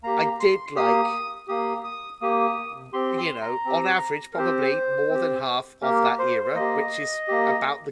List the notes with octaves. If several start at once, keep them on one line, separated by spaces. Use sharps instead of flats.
A#3 G4 A#5
C6
A#3 G4 D#6
A#3 G4 D#6
D#6
A#3 G4 D#6
C4 G4 C6
C6
A#5
C4 G4
A#4
C4 G4 C5
C4 G4
A#3 G4 A#4
C5
C5
A#3 G4 D#5
A#3 G4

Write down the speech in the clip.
I did like. You know, on average, probably more than half of that era, which is about the